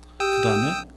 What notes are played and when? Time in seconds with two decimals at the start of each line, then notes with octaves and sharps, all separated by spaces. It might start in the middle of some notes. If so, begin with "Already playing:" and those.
0.20 G4 G5 D#6 E6